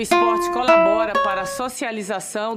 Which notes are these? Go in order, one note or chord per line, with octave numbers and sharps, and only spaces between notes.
F4
E4
C#5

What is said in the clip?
esporte colabora para a socialização